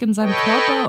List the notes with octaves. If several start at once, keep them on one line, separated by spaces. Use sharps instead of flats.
A4 B4 C#5 D#5 G5